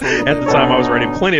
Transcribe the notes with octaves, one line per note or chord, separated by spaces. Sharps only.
D4 D#4
B2 A4 C#5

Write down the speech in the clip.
for a At the time, I was writing plenty